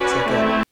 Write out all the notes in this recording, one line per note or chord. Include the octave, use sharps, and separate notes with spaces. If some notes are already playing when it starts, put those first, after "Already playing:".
Already playing: C#4 F#4 B4 D5
A3 C4 E4